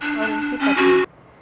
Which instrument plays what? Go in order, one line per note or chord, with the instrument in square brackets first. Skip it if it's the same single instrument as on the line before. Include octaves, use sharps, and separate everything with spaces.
[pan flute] D4
D4
D4
C#4
F#4